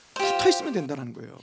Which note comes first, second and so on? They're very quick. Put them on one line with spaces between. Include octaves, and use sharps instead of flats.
C5 G4 F4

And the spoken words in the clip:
붙어 있으면 된다는 거예요.